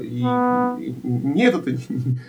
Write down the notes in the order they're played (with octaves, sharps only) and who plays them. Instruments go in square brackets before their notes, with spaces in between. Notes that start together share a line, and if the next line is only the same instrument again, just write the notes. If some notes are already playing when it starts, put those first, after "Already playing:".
[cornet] B3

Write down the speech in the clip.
И, и нет, это...